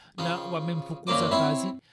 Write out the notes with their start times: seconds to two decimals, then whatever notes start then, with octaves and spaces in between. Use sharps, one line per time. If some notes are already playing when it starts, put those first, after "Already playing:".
0.18 C#3 F3
1.07 F#2 A#2 F#3 A#3 C5 D6
1.31 C4 E4 C#5 B5 C6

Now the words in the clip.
na wamemfukuza kazi.